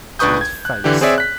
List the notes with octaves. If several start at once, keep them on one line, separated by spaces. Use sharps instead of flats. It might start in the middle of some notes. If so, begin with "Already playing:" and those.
C#2 D4 B4 C#6 D#6 G6
G#6
F#6
D3 E3 D4 G4
C4 G#4 C#5 D5 E5
F#6 B6